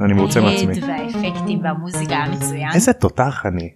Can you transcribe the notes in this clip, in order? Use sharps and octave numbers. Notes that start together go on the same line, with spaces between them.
G#3
D#3
F3
A#3
C#4
A#3
G#3
F3
F3
G#3
F3
D#3
C#3
C#3
C#3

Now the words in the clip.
אני מרוצה מעצמי. ההד והאפקטים והמוזיקה היה מצוין. איזה תותח אני.